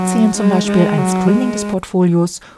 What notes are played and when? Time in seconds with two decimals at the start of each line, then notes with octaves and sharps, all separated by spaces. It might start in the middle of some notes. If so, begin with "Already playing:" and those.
Already playing: F#3
0.38 G#3
0.68 G#3
0.98 F#3
1.27 G#3